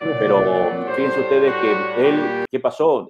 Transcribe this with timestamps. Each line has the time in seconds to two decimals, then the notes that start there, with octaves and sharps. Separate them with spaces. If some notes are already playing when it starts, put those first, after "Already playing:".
Already playing: A#2 F#3 D5
0.87 A2 G3 C5
1.45 F#4
2.03 A#2 G3 G4